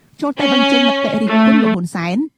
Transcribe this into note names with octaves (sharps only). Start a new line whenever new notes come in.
C#4
A3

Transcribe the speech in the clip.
ចូលទៅបញ្ចេញមតិរិះគន់លោកហ៊ុនសែន